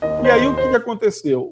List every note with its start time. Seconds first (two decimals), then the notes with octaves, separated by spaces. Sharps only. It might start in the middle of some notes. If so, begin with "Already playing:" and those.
0.02 D#2 D#5
0.19 D#2
0.25 C5
0.36 D#2
0.51 A#3
0.58 C5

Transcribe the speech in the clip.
E aí o que, que aconteceu?